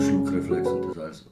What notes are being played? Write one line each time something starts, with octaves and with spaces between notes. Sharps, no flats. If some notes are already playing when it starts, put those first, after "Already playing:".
Already playing: F#2 C#3 G#3 C#4
F#4
B4